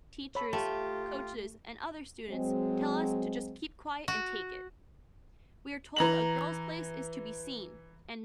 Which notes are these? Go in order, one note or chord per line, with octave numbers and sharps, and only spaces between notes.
A4 C#5 B5
A3 F4 G4
F#3 G#3 C4
F#4
E3 A#5 F#7